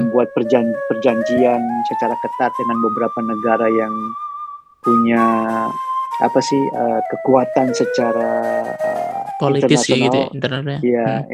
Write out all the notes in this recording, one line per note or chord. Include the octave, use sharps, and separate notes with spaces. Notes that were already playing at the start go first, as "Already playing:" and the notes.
Already playing: C#5
D5
C#5
C#5
D#5
F5
F#5
G#5
A5
A#5
B5
C6
D#6
D6
D#6
C#6
C6
C6
A#5
F#5
E5
D#5
E5
A#4
B4
C#5
D#5
D#5
D#5
D#5
F5
G5
G#5
G5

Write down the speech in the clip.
membuat perjan perjanjian secara ketat dengan beberapa negara yang punya apa sih uh, kekuatan secara uh, politis gitu ya, ya hmm.